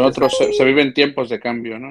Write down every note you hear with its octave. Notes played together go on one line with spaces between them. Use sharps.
G#5
C5
G#4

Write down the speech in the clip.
Nosotros se, viven tiempos de cambio, ¿no?